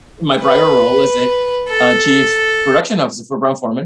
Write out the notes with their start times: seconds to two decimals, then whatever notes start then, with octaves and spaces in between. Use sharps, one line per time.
0.41 B4
1.69 A4